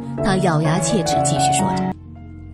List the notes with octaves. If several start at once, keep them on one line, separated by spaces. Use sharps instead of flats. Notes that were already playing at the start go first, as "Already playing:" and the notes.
Already playing: C#3 A#3
D3 E5
E3 C#5
D5
F#5
C#3 E5
F#5
F#3 A#5